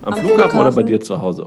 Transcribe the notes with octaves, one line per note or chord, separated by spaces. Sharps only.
E5
A4
A#4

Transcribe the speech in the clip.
Am, am Flughafen, Flughafen, oder bei dir zu Hause?